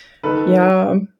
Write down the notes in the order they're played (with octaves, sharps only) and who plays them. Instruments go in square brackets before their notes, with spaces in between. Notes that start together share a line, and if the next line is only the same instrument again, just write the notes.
[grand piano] D#3 A4 B4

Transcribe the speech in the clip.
ja